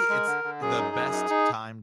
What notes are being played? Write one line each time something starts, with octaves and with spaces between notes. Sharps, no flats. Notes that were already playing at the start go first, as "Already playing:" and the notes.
Already playing: A#4
G#3
D3
D3
F#2 G#4
D#4
F#2
D#4
D#4